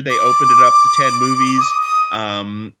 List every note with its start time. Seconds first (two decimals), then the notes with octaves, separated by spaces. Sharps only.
0.10 D6
1.60 D#6
1.82 D#6